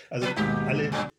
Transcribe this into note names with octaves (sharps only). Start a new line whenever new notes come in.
F3 B4
D#2 G#2 B2 D#4 G4
F#2 D3 F#3